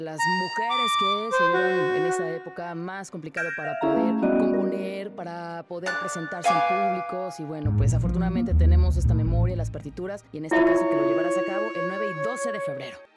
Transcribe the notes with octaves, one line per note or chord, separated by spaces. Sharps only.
A#5
D6
C5
F#4
F6 G6 G#6 A#6 D7 E7
E5 F5
C#4 E4 G#4 E5 F5 A#5
A3
G3 B3 C#4 F#4 D5 D#5
A#4
D5 F#6
B4 F5 G#5 D6
G#2
A#1
F3
A#3
D#2
C2
A2
A1
E4 F4 C#5 E5